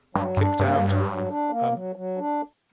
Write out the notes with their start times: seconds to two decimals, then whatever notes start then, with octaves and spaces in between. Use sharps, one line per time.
0.15 G2 F#3
0.37 G2 D4
0.59 G2 A#3
0.83 F#3
1.05 F#3
1.27 D4
1.50 A#3
1.73 F#3
1.96 F#3
2.18 D4